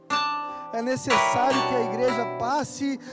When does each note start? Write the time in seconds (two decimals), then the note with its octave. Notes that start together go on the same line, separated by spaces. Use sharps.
0.10 D4 A5
1.10 G3 E4 G4 A#4 B4 C#5
1.50 B2 G3 C#5 A5
2.08 E4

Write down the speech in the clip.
É necessário que a igreja passe